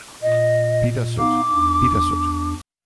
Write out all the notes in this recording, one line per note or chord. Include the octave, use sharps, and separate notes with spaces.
A#2 D#5
B3 D#4 F5 D6
E2 D4